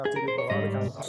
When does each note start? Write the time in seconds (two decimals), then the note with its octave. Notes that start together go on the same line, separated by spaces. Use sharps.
0.05 G#4
0.16 A#4
0.28 C5
0.38 C#5
0.50 G#2 G3 D#5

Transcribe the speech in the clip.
at de liberale kan